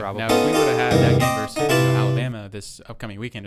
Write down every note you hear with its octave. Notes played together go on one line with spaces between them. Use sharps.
B3 C#4 D#4 F4 A4 F#5
D#4 F4 G4 A4
E2 G2 C3 D#3 A#3
C4 D#5 G5 D6
D3 D#4
C3 E4 F4 B4 A5 D6